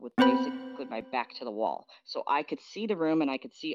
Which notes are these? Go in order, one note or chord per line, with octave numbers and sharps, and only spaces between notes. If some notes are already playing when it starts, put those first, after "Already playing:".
B3 C4 B4 C5 B5